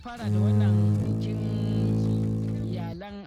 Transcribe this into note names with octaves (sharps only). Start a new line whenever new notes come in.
G#2
A1